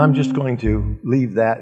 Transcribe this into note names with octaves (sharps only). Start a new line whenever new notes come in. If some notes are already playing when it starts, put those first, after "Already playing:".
Already playing: C4
A#1 G#2